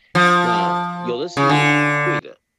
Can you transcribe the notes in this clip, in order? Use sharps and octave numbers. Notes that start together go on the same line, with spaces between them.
F3
C#3
D3